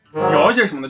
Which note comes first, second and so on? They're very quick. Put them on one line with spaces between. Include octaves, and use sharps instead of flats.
D#3 G#2 F#3